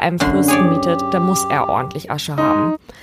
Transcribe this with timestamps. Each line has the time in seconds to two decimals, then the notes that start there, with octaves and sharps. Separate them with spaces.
0.20 F#2 D3 C6
0.48 G4 G#4 C#5 D5
2.38 G#3 D#4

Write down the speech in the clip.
einem Fürsten mietet, dann muss er ordentlich Asche haben.